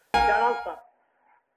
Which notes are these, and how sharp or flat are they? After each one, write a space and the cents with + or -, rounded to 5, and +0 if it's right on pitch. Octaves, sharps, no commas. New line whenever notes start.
A#4 +0 F5 +30 G#5 -25